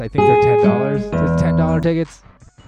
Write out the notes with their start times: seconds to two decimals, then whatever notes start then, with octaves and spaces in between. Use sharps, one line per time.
0.18 G#4
0.64 G#3
1.12 E2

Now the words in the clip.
I think they're ten dollars. It's ten dollar tickets.